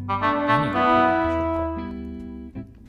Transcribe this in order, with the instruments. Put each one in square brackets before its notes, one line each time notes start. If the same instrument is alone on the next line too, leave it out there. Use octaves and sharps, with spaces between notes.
[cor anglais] G3
[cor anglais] A3 [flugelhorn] D4
[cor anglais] A3
[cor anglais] B3 [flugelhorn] E4